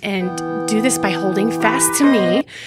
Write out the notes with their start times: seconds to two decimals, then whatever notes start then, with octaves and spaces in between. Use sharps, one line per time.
0.20 E3 B3 G5
1.60 G4 A#4 B4
2.03 B3 C5 D#5